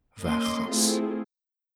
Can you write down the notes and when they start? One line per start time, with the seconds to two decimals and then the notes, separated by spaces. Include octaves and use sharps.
0.23 A#3 C#4 D#5 C6
0.68 A3 C4 E4 F4 G#4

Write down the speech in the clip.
و خاص.